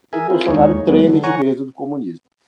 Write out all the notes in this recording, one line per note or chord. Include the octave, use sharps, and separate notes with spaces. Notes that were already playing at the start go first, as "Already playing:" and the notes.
G#4 A#4 E5 G#5
C4 E4 F4
D#2 G#3 D#4 C#5
F#3 G#3 B3
D3
C#5 F#5 G#5 A#5 C#6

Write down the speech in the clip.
O Bolsonaro treme de medo do comunismo